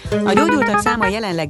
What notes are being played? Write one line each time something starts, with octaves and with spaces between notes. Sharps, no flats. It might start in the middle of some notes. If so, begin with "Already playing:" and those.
G#3
A4
B4
A#4
G#4
A4
A#4